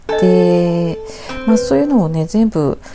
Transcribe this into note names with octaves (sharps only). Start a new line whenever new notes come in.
D4 A4 D#5
C4
B4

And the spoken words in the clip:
で、まあ、そういうのをね全部